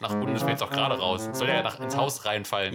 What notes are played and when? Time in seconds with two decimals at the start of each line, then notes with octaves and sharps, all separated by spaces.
0.08 G#2
0.24 A2
0.39 C#3 E3
0.70 C#3
0.86 C3
1.01 G#2
1.17 A2
1.32 C3
1.47 D#3 F#3
1.78 C3
1.91 C#3